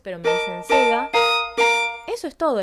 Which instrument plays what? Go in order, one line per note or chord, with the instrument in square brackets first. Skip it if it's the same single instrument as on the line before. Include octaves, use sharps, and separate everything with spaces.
[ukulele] A#4 D#5 A5 [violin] D6
[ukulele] A#4 D#5 A5 [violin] D6
[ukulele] A#4 F5 A#5 [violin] D#6
[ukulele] A#4 F5 A#5 [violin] D6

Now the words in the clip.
pero me dicen Sega. Eso es todo.